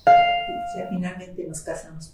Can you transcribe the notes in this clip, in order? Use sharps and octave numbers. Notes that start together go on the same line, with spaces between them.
F5